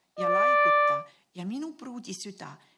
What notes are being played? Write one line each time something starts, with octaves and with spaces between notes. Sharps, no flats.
D5